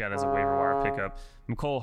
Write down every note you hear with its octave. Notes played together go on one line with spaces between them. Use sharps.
C#3